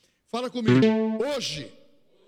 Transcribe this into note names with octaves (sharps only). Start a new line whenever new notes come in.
B2
C3
A3